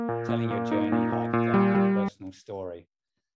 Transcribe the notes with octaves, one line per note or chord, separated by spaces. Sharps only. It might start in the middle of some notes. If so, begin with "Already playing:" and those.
Already playing: A#3
A#2
A#2
A#3
D#4
A#2
A#2
A#2
G3
G3